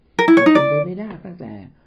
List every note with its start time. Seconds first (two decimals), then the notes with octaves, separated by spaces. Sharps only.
0.19 A#4
0.28 E4
0.37 C#5
0.46 D#4
0.55 D5